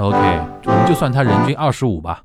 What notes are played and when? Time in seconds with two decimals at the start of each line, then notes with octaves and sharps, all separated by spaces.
0.10 G2 D3 G3 B3
0.67 A2 F3 C4 G4
1.24 C3 F3 B3 D4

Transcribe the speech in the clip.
OK，我们就算它人均二十五吧。